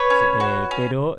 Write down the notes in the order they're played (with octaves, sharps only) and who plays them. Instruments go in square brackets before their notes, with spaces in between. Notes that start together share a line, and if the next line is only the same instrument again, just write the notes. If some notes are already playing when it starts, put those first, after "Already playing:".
Already playing: [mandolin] B4 C#5
C#4
F#4
C#4